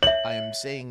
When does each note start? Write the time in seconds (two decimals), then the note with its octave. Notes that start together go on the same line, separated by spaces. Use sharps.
0.03 C#5 E5 F#7